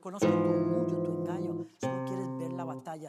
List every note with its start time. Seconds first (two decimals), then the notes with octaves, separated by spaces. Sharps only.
0.22 G#2 E3 F3
1.83 C3